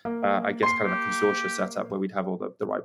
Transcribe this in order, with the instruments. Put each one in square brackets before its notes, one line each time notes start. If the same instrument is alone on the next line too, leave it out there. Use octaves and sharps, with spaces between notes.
[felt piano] A#3
[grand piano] C6 C7
[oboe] G4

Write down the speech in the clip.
uh, I guess kind of a consortia setup where we'd have all the, the right